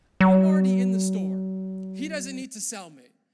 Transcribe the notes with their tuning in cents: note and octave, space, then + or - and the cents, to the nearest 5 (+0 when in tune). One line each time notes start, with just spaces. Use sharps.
F#3 +40